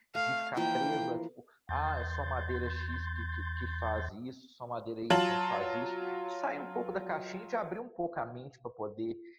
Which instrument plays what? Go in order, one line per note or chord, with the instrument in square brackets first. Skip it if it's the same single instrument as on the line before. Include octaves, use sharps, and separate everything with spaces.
[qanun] A3 [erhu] F5
[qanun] E3 F3 A#3 [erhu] G5
[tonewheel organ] E2 C6 G6 A6
[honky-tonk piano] F#3 F4 A5 F#7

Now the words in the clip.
de ficar preso a tipo, ah, é só madeira X que, que, que, faz isso, só madeira Y que faz isso, de sair um pouco da caixinha, de abrir um pouco a mente para poder